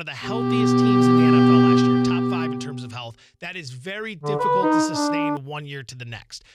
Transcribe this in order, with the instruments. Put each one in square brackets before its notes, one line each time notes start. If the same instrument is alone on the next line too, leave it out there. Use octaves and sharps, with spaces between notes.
[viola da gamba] B2 G4
[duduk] D3
B4
D#4
D4